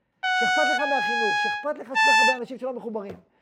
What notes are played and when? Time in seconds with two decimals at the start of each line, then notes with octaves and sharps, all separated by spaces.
0.25 F#5
0.79 G#5
1.96 A5